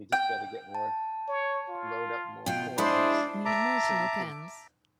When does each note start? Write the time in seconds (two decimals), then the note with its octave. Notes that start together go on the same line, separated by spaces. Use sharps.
0.12 G5
0.75 A5
1.28 C#5
1.68 F4
2.46 B2 F4 G5
2.78 G#3 D4 E4 G#4 C5 B5 D#6
3.45 E5 A5 A#5 D6